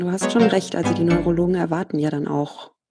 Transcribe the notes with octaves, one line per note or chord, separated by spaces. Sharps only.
F#3 G#3 B3 C#5
C3 F#3 A#4 F5 G6 E7
G#2 G3 B3 G#5
G#1 E3 D4 C#7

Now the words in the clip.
Du hast schon recht, also die Neurologen erwarten ja dann auch